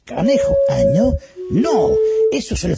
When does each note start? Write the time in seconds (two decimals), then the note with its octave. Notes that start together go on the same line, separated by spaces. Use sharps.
0.22 C#5
1.37 F#4
1.63 A4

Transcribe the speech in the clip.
canejo. Año. No, eso es el